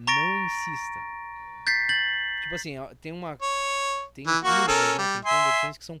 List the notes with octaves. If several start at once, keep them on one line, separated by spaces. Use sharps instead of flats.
A#5 C#6 A6 A#6 D7
G6 A6 B6 C7
G6 A6 F#7
C#5
E3
A#3 F#4 C#6
C#4 A4 A#4
G3
E5 G#5 C6